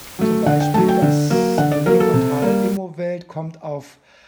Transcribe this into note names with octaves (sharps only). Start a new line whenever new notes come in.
F#3 A3
D3 F#5
G5
F#3 A3 A5
G5
D3
F#3 A#3
D3 F#5
D5
F#3 A#3 A#4
A4
C3
G3 A#3